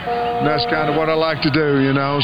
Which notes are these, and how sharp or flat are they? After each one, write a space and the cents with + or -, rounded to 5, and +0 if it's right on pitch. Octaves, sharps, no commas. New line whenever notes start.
A#3 +35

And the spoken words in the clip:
That's kind of what I like to do, you know.